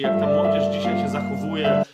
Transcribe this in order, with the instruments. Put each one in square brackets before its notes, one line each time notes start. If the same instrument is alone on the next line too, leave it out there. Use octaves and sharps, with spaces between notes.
[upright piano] G2 F3 A3 E5
D5
E5
G2 F3 A#3 F5
D3 G3 E5